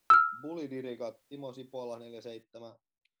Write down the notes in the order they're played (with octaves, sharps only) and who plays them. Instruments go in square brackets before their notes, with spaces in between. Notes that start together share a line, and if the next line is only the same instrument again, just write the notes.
[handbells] E6 F6